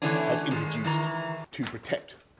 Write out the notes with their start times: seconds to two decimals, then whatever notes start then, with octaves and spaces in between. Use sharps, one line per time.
0.02 D3 E3 A3 B3 C#4 D4
0.51 D#3 G#3
0.84 D#3 E3 A#5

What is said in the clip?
had introduced to protect